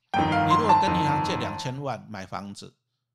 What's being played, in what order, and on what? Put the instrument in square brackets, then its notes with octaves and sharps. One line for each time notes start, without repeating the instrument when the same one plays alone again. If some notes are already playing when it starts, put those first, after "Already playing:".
[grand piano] G1 F2 D#3 G5
F5
C6
A5
G1 F2 D#3